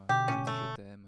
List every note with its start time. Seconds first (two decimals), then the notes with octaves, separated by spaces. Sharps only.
0.09 B2 D3 G4
0.28 C#4
0.47 A3